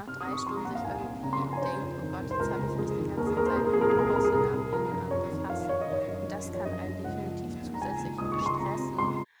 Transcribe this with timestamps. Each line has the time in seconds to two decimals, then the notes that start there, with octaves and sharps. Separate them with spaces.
0.07 C3 F6
0.21 D#6
0.27 C3
0.33 C#6
0.46 F3 C6
0.56 A#5
0.65 D#2 F#5
0.75 F5
0.84 C2 G#5
1.04 C3
1.23 C#3 A#5
1.33 C6
1.43 F3 A#5
1.53 G#5
1.57 C#5
1.62 C#3 C5
1.82 F2
2.01 D#3
2.20 C2
2.31 C5
2.40 C#2 A#4
2.59 C#2
2.78 F2 G#4
2.98 D#3
3.17 D#2 A#4
3.27 G#4
3.36 D#2 A#4
3.46 C5
3.56 C3 G#4
3.64 A#4
3.73 F3 G#4
3.81 A#4
3.90 G#4
3.95 C2 A#4
4.07 G#4
4.15 C2 A#4
4.25 G#4
4.34 C2
4.53 C2
4.72 F3 A#4
4.92 F#2
5.11 F2 C#5
5.31 D#3
5.50 F3 F5
5.69 F3 C#5
5.81 D#5
5.88 D#3 C#5
6.07 F#2
6.27 F#2
6.46 F3
6.54 C#5
6.65 F#2 D#5
6.85 F#2
7.04 C#2 F#5
7.24 F3
7.43 D#2
7.63 D#2
7.74 A#5
7.82 C#2 G#5
8.02 D#3
8.18 C#2 D#6
8.32 C#6
8.40 C#2
8.46 C6
8.59 C3 A#5
8.79 C3
8.98 C#2 C6